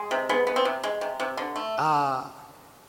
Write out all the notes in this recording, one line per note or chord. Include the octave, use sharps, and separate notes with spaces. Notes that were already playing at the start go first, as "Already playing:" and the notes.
Already playing: G#3
C3
G#3 B3
B3
C4
C3
G#3
C3
C3
D3
A3